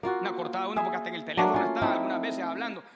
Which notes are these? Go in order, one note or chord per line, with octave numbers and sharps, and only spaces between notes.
A#3 F4 F#4
G#4 E5
F#3 A3 A#3 D4
C#4 F4
A3 C4 D#4 E4